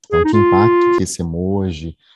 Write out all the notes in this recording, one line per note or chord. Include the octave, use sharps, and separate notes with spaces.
G#4
D#4
F4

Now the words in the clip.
Então, que impacto que esse emoji